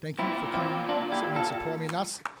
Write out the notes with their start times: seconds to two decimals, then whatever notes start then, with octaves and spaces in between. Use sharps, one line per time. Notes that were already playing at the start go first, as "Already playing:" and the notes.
0.18 A#2 C4 E4
0.54 C4 E4
0.89 D4 F4
1.12 E4 G4
1.36 F4 A4